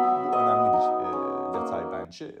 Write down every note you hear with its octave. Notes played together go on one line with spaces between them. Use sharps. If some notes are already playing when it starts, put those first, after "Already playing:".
Already playing: F#3 B3 E5
B3 D#5
D#4
C#4
A#3